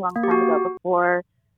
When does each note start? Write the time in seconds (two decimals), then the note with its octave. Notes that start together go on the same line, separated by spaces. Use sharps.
0.16 A#3
0.23 G4
0.31 F#4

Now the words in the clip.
long time ago before